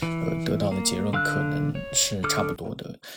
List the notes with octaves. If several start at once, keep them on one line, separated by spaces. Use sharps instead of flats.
E3
A#3
D3 F5 E6 F#6
C#5
D3 A4 D6 D#6 F6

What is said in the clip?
呃得到的结论可能是差不多的。